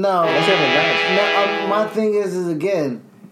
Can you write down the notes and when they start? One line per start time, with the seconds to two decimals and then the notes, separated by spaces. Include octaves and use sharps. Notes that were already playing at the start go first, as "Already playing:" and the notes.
0.23 E3 G3 E4 G#4